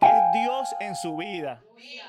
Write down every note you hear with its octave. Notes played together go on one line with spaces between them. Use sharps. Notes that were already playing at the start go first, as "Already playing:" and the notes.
F5 G5 G#5